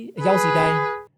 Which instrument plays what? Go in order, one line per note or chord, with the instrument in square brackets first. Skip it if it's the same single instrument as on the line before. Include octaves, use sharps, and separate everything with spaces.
[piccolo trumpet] G#4 [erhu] B4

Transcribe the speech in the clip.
အရောက်စီတိုင်း